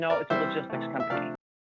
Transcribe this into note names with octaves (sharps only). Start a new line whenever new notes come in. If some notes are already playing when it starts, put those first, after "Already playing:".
A#4 D5
E3 G3 C4 C5 E5
C3 E3 A3
E5
C3 F3 A3 D4 D5 F5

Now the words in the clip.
No, it's a logistics company.